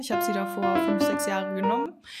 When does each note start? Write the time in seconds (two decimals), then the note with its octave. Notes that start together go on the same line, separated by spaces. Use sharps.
0.12 F4
0.62 F4
0.75 E4
0.88 D4
1.00 D4
1.13 D4
1.63 A#4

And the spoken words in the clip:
Ich habe sie davor fünf, sechs Jahre genommen.